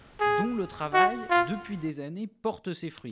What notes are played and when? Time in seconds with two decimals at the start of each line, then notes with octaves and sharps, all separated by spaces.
0.20 G#4
0.94 F#4
1.30 F4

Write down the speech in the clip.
dont le travail, depuis des années, porte ses fruits.